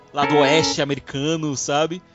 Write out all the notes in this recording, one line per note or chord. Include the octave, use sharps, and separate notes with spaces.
C#4 A4 A#4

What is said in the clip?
lá do oeste americano, sabe?